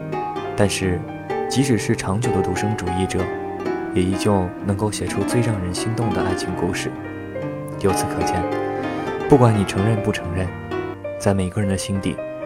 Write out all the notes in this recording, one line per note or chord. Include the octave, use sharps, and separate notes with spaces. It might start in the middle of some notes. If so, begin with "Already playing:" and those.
Already playing: G2 D#3
F#4 G#4
G2 F4 G4
D#3
A#2 G4 A4
C2
C2 G4 A4
F#4 G#4
C2
F#4 G#4
F#2 F4 G4
G4
E3 E4 F#4
E3 D#4 F4
F#2
A#2 E4
F4
D4 E4
C#4 D#4
C2
E4 F#4
A#2 G#4
G4
F#4
F4 G4
C2
G2
D3
D3 F#4 G#4
F#4 G#4
D3
F4 G4
D#2 D#4 F4
G4 A4
G4
D#2 F#4 G#4
E4 F#4
D#2 F4 G4
D#2
E4 F#4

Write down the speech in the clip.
但是即使是长久的独生主义者，也依旧能够写出最让人心动的爱情故事。由此可见，不管你承认不承认，在每个人的心底，